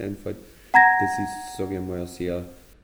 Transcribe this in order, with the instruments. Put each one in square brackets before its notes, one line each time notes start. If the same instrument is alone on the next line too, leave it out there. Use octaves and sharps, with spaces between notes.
[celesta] F#5 A#5 G#6 A#6